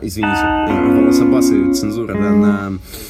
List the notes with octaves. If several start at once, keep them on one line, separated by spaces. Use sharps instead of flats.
D#4 F#5 A5
B3 C#4 F4
G#3